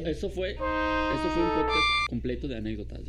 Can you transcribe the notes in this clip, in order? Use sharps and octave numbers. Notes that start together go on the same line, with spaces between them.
D#4 C5
A4
D6 C7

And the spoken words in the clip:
Esto, esto fue esto fue un podcast completo de anécdotas.